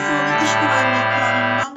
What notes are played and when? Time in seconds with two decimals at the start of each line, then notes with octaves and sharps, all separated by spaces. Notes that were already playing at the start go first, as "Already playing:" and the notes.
Already playing: D3 G3
0.30 A2 G3 A4
0.70 C5
1.10 F5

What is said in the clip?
sağlığı iş güvenliği kanunundan